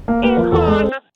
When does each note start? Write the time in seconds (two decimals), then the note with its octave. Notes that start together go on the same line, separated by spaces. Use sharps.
0.08 A#3
0.23 A#3 B4
0.37 F3 A#4
0.52 E2 A4
0.67 G#3